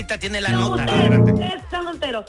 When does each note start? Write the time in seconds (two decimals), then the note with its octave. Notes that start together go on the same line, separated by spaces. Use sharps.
0.47 A#2
0.92 F2 G#3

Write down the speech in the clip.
Lupita tiene la No, nota. ustedes, Adelante. ustedes están solteros.